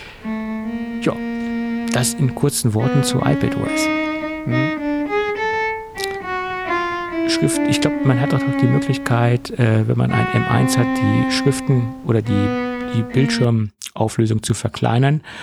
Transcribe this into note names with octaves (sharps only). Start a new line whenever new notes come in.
A3
A#3
A#3
B3
C#4
D#4
D#4
D4
G#4
A4
G4
F#4
F4
E4
D4
C#4
F#4
C4
B3
A#3